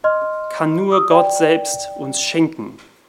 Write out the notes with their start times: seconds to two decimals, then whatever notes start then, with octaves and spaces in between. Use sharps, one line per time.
0.04 D#5 C6 F6
0.92 D#6 E6
1.11 D5 G5